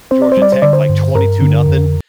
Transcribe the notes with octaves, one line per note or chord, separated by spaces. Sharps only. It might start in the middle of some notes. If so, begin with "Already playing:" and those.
C4 C5
D5
C5
G3 D5
C5
D3 D5
C5
G2
G2 A#4
D3
F2